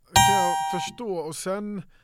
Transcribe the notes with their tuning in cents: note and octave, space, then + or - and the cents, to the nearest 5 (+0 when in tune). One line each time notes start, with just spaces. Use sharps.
G5 +5 A#5 +20